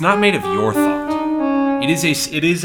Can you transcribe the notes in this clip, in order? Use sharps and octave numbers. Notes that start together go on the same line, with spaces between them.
G#4
G4
D4
D#4
C#4